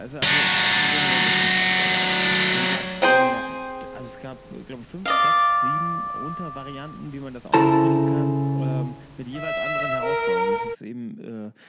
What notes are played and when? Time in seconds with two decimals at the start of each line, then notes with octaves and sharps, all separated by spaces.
0.23 F#3 D4
3.02 C4 G#4 C5
5.05 D5 D#5 F5
7.54 C#3 E4 A4 C5 A5 A#5
9.36 E5
10.02 A#4